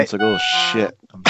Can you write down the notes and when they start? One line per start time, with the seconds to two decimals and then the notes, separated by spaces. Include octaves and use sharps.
0.20 F#5
0.54 F3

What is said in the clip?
it's like, oh shit.